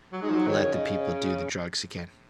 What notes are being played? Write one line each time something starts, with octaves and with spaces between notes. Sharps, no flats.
F#3
G#3 D#4
F3
F#3
D#3 C#5
C#3
D#5
C#5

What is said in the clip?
let the people do the drugs again.